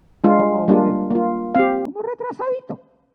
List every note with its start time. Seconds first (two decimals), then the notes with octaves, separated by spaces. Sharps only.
0.24 G#3 D4 F4
0.68 G3 A#3 D4 F4
1.11 A#3 F4
1.55 C4 G4 F5